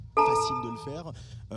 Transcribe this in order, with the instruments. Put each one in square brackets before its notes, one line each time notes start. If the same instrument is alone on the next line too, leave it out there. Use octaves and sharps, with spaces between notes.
[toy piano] A4 A5 A#5